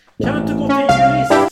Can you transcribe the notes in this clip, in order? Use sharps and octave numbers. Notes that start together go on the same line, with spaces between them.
A1 G#2
C#4
C2 C3 F5
G2 D4 E4 G4